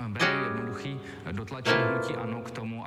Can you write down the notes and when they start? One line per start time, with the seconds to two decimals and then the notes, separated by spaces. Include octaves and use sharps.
0.20 G3 C#4 F#4 G#4 D5 D#5
1.65 B2 A3 A#3 C4 E4 F4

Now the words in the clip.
B je jednoduchý, dotlačit hnutí ANO k tomu,